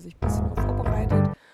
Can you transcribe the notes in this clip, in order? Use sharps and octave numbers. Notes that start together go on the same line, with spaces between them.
D#1 G#2
G1
D#1 G#1
G2 D3 G3